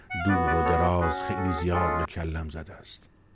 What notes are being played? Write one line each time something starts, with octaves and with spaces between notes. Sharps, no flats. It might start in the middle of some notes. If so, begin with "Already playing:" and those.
F#5
F5
B3 F#4 B4 D5
B4 D5
A4 C#5
C#4 F#4 G#4 B4
A4
G#4
A4
G#3 C#4 F4 G#4 A4